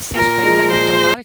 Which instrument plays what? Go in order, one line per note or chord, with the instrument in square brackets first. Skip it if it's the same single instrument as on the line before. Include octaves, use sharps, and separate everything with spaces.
[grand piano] A#2 [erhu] A#4
[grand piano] F3 G#3
[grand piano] A#2 [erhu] C5